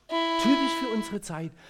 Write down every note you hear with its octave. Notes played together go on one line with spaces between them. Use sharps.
E4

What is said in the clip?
Typisch für unsere Zeit.